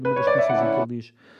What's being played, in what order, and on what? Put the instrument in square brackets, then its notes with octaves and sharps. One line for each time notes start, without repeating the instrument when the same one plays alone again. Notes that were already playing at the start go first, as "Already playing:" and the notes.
[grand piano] B4
C#5
D5
E5
[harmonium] D3 A3 C#4 E4 [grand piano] F#5